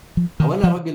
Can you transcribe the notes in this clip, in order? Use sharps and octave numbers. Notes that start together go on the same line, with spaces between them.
F3
D#3
F3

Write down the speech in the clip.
أولا راجل